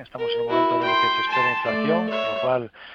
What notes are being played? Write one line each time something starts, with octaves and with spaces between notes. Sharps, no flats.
A#4
E4 F#4
G5 C6
A5 C6
A3 D5
C#5 E5